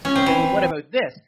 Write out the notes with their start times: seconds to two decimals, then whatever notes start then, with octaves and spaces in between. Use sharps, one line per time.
0.05 C#4
0.16 C4
0.26 E3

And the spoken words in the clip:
Someone will say, well, what about this?